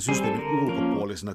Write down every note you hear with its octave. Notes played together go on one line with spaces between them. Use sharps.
G3 C4 G#4
A4
D3 A#4
F3 A#3 C#4 A#4